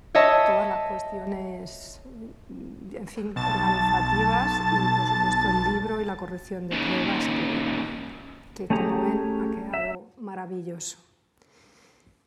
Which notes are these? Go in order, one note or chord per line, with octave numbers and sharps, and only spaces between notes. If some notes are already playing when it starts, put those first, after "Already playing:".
C#5 D#5 E5 A5
B1 A5 A6
D#2 C#3
A3 C#4 G4 G#4 A#5
E5